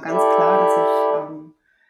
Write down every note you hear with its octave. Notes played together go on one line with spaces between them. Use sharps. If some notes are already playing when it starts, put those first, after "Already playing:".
E4 G4 A4 D5 E5